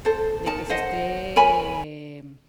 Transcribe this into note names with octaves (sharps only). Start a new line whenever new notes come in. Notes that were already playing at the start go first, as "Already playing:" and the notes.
A4 C5
D#4 A#4 A5
C5 D#5 F#5
A#4 C#5 G#5 B5